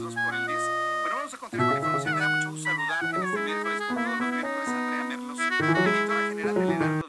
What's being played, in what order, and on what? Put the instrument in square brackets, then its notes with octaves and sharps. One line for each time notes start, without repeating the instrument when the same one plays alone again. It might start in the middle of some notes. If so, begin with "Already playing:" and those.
Already playing: [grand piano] A#2
[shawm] G#5
F#5
D#5
[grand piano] A#2
[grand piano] B2 [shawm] E5
[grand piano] C#3
[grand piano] D#3 [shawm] E5
[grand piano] C#3
[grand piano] D#3 [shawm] F#5
[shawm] E5
F#5
B5
A#5
G#5
[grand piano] E3 [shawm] F#5
[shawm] E5
[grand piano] F#3
[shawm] C#5
[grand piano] G#3 [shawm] E4
[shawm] D#4
E4
G#4
[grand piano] B3
[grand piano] A#3 [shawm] E4
[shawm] F#4
[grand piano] B3 [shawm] E4
[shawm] E4
[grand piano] C#4 [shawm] D#4
[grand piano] B3
[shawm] E4
F#4
[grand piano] D#3 [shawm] E4
[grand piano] E3
[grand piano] F#3 [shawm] F#4
[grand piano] G#3 [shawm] E4
[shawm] E4
[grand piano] G#3
F#3
E3
D#3